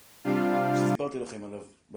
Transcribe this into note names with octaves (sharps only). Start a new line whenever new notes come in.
C3 G3 D4 F4 F5